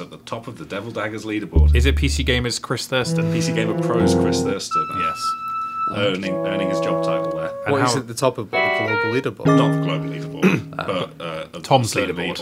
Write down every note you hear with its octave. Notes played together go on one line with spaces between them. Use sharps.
D2
E3
F3
F#2 C3 G#3
E6
E3 C#5
G3 F#4 E5 B5
A#4
D#3 C#4 G#4 D#5 D6 A6